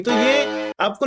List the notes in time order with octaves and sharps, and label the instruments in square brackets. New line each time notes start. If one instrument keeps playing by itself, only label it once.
[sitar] G#2